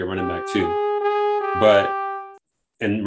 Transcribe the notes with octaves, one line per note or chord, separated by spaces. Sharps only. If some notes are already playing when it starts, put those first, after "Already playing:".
G4
G#4
G#4
G4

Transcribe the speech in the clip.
a running back too, but and